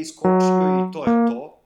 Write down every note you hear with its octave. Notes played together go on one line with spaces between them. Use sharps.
F#3
A#3